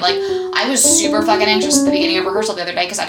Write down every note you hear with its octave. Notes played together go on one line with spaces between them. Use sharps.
G4
F#4
D4
E4
D4
E4
F#4
G4
F#4
D4
C#4
D4
E4
F#4
G4
A4